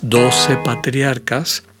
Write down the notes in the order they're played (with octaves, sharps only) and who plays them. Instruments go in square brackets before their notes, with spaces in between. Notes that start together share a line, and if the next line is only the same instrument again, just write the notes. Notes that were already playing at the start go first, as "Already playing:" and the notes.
[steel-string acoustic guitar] D#3 [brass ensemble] B3 [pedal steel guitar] G#4